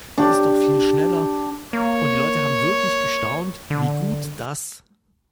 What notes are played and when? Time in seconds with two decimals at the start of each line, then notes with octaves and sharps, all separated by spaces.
0.18 D4 G4
1.73 A#3 C#5
3.70 D3